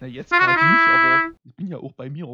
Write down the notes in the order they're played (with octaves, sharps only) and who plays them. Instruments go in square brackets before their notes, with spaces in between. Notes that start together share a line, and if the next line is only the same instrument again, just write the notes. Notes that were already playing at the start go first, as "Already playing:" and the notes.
[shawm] F4
F#4
F4
E4